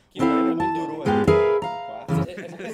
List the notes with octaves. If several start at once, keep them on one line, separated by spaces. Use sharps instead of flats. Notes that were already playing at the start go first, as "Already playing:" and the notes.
B3 C4 E4 A4 F5
A5
G#2 G#3 B3 F4 G4
G#4 A#4 B4 E5 F5
F5 A#5
F#2 A#2 C#3 E3